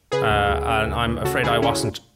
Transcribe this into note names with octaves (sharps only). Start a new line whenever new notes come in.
C#3 G#4 B4
D2
D2
C#3
D2
D2
C#3 F#4 A4
D2 E4 G#4
D2 C#4 E4